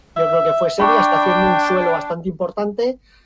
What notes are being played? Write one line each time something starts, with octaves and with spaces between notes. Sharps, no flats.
E5
D4 G5 B5 C#6 D6